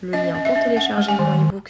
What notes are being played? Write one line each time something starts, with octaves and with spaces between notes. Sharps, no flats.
C#4 D#5
C#4
E5
C#4
C#4 F#5
G#3
G#5
D#3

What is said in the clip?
le lien pour télécharger mon e-book